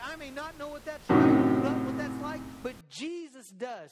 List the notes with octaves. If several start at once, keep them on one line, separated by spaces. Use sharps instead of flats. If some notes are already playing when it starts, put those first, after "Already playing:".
F#2 A2 C3 D#3 F#3